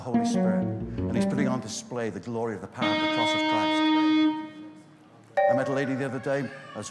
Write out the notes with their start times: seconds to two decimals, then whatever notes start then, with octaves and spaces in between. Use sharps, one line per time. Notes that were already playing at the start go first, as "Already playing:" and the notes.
0.14 A#3
0.34 F#3
0.62 A2
0.80 A#1
0.98 F#2
1.16 G3
1.38 A3
2.82 D#4 D#5
5.37 C#5 D5 G5 A#6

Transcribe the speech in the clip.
Holy Spirit. And He's putting on display the glory of the power of the cross of Christ. Thank you, Jesus. I met a lady the other day. I was